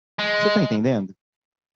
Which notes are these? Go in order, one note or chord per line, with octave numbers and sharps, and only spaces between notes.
G#3